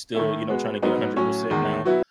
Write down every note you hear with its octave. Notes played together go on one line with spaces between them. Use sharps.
D#3 A3 E4
B2 G#3 B3
G#2 F#3 B3 D#4
A2 F#3 C#4
E2 D#3 G#3
B2 F#3 B3 E4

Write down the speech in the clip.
still you know trying to get hundred percent now.